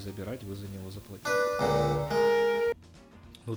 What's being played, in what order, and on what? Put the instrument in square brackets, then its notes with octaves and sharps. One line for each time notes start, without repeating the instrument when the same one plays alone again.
[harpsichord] D4 B4
C#2 A#2 D3
[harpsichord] G#3 [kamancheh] A#4